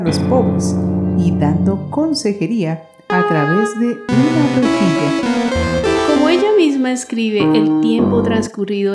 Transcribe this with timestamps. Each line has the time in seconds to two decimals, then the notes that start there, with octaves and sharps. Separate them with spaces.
0.07 F#2 A#2 D3 F3
3.10 G#4
4.09 C3 B3
4.63 C#4 E4
5.23 A#3 B3
5.52 E2 C5
5.84 E4 G4 A4
6.16 C4
7.40 D#3
7.99 G1